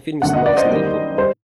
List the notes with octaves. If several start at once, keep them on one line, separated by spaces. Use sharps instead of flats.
G1 F#2 D3 A3 F#5
D#5
D5
C5 D#5
F#2 D#3 G3 A#3
G3 C5